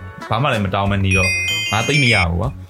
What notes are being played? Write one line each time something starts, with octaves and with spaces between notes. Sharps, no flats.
D#7
C7
G7
F7
D7
C#7